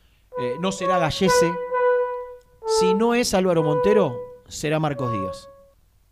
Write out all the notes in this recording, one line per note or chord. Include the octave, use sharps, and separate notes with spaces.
B4
C#5
B4
B4
A4
B4
C#5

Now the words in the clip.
eh, no será Gallese. Si no es Álvaro Montero, será Marcos Díaz.